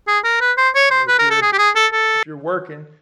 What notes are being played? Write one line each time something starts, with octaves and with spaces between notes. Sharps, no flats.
G#4
A#4
B4
C5
C#5
C5
B4
A#4
A4
G#4
G4
G#4
A4
A4